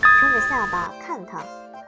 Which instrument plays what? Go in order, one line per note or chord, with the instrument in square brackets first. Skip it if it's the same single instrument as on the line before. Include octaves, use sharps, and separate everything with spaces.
[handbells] D#6 G#6 A6